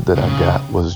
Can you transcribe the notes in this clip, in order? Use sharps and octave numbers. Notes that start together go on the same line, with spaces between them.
C#3
A2
C#3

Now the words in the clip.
that I got was